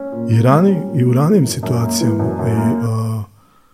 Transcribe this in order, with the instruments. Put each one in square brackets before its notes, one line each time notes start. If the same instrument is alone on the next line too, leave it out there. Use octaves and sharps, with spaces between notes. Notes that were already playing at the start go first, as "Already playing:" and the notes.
Already playing: [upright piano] C#4
A#2
A#3
G3
C#4
A#2
A#3
E3
F#2
F#2
A#3
E3
F#2
F#2
A#3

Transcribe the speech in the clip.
I, rani, i u ranijim situacijama. I, a,